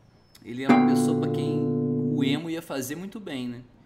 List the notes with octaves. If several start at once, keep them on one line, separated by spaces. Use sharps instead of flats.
A#2 D3 B3 F#4 F5 G5